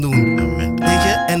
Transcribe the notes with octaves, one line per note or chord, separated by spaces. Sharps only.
A#2 E3 C7
C4 F5 G#5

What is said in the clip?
doen. Amen. Weet je? En